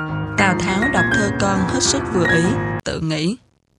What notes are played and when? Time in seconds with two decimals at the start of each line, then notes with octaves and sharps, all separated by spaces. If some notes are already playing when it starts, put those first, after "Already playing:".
Already playing: D#3 F6
0.09 G#1
0.23 G#1
0.38 G#2 C7
0.53 F3
0.67 C2 C7
0.82 C2 A#6
0.97 A#2 G#6
1.11 C#3 G6
1.26 G1
1.41 G1
1.56 F2
1.71 F3
1.85 C2
1.99 C2
2.15 A#2
2.25 A#6
2.29 F3 G#6
2.44 G#1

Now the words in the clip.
Tào Tháo đọc thơ con hết sức vừa ý, tự nghĩ.